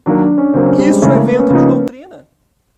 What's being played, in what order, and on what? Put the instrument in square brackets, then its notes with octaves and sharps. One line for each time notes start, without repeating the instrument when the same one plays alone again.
[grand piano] D#3 F#3 A#3 [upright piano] D4
[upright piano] D4
C#4
[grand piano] C#3 F#3 A#3 [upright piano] C4
[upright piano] C#4
G3
G#3
[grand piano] C#3 E3 G#3 C#4 E4 [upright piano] A3
[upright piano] A#3
B3
C#4
[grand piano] C#3 F3 A#3 D#4